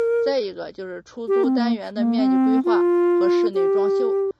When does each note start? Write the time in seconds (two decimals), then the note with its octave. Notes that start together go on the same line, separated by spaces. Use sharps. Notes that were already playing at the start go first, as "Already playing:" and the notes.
Already playing: A#4
1.28 G4
1.44 C4
1.58 A#3
1.97 A#3
2.19 C4
2.65 F4
3.54 G4